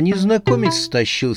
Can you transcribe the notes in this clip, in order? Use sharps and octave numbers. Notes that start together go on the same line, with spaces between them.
G3
B2 G4
E4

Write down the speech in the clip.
незнакомец стащил